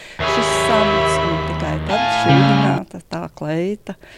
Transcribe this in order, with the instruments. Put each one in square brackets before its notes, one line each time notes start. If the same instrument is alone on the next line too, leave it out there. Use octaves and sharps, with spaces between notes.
[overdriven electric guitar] D#2 G#4 [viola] G4 C#5 [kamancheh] E5 B5
[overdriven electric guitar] A2 A5 [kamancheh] F5 F6 [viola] G#5
[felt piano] C#3 [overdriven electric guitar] G3 A3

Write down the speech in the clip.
šis samts, un tikai tad šūdināta tā kleita